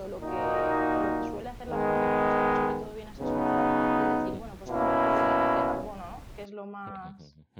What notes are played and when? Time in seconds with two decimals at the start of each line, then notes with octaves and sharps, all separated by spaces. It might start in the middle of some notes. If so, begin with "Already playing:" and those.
0.20 A#2 A#3 D#4 F#4
1.69 D#3 G#3 B3
3.18 C#3 F#3 B3 D#4
4.67 B2 A#3 C#4 E4